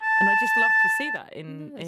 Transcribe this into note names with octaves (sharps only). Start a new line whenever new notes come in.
A5